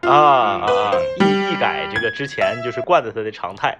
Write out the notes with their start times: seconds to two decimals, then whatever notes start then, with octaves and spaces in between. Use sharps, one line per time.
0.03 F4
0.67 B4
0.92 C5
1.20 G3
1.96 G#6
2.41 E5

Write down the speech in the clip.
啊啊啊嗯！一一改这个之前就是惯着他的常态。